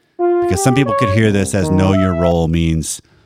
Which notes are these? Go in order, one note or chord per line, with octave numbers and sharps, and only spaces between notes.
F4
G4
C#5
C2
D#3
E5